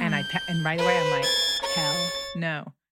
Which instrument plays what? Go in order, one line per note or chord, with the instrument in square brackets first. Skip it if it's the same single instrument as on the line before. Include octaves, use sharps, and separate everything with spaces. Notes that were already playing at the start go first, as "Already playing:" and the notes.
[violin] G6
B4 C5
G#6 A6
C#5 A6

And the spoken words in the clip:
And I and right away I'm like, Hell no.